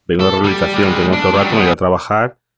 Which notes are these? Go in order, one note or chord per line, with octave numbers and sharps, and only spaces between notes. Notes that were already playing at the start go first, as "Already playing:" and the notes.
A4
G3
G3 G#3
D4
F#3 G3
B3 G#4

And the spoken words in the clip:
Vengo de rehabilitación, tengo otro rato, me voy a trabajar